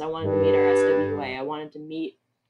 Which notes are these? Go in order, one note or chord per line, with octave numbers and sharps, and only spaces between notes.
G2